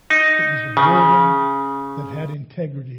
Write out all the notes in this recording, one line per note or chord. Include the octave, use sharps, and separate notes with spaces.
D#4
C#3